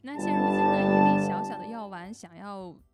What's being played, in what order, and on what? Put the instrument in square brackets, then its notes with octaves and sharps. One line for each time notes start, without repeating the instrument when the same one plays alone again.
[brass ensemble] G1 G3 A5